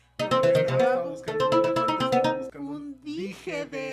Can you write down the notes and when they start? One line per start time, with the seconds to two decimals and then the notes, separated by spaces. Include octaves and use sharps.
0.19 D#4
0.31 C4
0.43 E3
0.55 D#3
0.68 C3
0.79 B3
1.28 A3
1.40 C4
1.52 E4
1.64 E4
1.76 E4
1.88 D#4
2.00 C4
2.12 B3
2.24 D#4